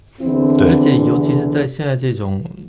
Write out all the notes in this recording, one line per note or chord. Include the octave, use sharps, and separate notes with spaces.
E2 D3 C4 E4